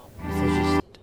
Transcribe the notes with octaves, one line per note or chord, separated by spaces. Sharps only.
E2 D3 G3 D4 G4